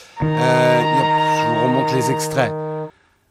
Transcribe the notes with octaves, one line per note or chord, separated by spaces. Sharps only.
D#3 A#5